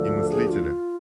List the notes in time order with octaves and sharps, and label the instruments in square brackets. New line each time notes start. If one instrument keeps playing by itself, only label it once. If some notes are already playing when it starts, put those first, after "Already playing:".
Already playing: [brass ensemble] D2 D3 F3 A3 D4 [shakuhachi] A4
[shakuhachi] G#4
F4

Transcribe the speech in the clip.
и мыслителя,